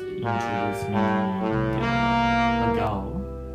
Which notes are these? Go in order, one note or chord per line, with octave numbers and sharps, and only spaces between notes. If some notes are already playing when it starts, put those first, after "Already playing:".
A#2
A2
A2
A#3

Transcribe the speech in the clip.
introduced me the a girl